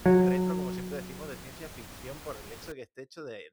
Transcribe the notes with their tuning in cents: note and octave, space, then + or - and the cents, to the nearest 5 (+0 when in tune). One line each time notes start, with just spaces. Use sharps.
F#3 -20